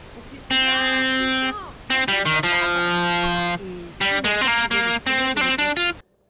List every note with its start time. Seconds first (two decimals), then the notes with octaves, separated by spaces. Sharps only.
0.51 C4
1.90 C4
2.08 G3
2.26 D#3
2.43 F3
4.01 G3
4.24 G#3
4.41 C4
4.48 A#3
4.71 A#3
5.07 C4
5.37 D4
5.41 C4
5.59 D4
5.77 F4